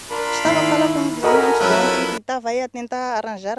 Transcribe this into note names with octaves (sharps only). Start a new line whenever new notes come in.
D4 F4 A#4 B5
D#3 E4 C7
F#4 A4 A#4 D#5 G#5 B5
F3 F#3 C#4 E4 A4 B4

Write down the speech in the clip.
Estava a falar com um vizinho antes de ontem que estava aí a tentar arranjar